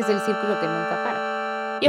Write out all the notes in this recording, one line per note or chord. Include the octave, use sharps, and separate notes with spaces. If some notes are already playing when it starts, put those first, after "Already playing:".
A3 D5 G5 E6 F6